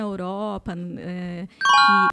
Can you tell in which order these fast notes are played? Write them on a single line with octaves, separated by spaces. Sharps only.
G6 C#6 B5 G#5 F6